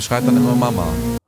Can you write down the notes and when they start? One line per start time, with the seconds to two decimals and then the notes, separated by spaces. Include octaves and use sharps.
0.15 D2 C#3 B3
0.71 A#1 A#2 A#3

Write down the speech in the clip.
schreit dann immer Mama,